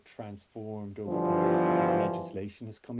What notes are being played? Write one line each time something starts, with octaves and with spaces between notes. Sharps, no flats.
G1 G2 B2 E3 F3